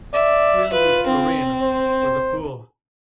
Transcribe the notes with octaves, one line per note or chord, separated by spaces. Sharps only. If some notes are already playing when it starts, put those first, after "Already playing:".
D5 E5
F4 B4
C4
C5